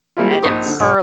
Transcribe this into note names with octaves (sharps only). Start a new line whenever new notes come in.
G3 G#3 A#3 C4 E4 F4
C4 G4
A#1 C4 D#4 C#6 D#6
D3
B1 C#5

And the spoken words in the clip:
and Yes. her